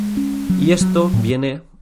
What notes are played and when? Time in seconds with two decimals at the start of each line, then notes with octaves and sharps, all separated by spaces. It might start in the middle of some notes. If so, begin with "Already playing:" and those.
Already playing: G#3
0.17 C#4
0.49 F#3
0.81 F#3
1.13 A2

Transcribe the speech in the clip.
Y esto viene